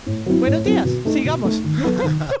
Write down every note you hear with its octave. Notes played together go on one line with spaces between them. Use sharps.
A2
F#3 C4 E4
A2
F#3 C4 E4
B2
A3 D#4 A4
B2
A3 D#4 A4
D#3
F#3 B3 F#4 A4
D#3